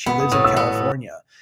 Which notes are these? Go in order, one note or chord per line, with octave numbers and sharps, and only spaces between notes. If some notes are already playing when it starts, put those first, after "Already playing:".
B3 B5
D#6
A2 D#6
E6
B3 D#6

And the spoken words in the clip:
She lives in california.